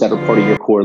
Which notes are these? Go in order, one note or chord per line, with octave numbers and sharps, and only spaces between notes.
D3 F3 B3 F4